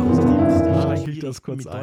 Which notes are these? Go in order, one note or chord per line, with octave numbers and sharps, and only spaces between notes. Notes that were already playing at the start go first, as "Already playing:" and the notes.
Already playing: F#2 B3
C#3 E3 C4
B3
G2 C4
D#3 E4
F#2
C#3 E3